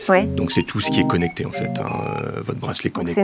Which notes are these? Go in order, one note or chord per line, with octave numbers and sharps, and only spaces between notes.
F2 C#3 F#3
A#5
C3 D#3 G#3 C4 D#4
F#5
C3 F#3 A#3 F5
G#5